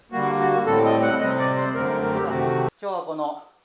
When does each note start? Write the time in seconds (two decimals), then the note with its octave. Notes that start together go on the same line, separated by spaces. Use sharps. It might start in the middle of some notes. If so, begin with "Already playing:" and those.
0.12 D3 G3 A#3 F#4
0.40 F#4
0.66 A2 G3 C4 A4
0.85 D#5
1.02 F#5
1.20 C3 G3 C4 D#5
1.39 D5
1.57 C5
1.75 F#2 D3 A3 C4 A#4
1.89 A#4
2.02 A#4
2.15 G4
2.28 C3 D#3 A3 C4 F#4